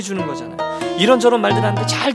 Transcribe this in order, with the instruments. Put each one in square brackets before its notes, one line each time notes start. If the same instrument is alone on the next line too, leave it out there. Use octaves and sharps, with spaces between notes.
[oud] E2 E4
[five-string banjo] A#4 D#5
[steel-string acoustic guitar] F4 [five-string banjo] C#5
[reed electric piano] A#2 [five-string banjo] G4 A#4
[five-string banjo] B3 [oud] D#4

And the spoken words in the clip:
주는 거잖아요. 이런저런 말들 하는데 잘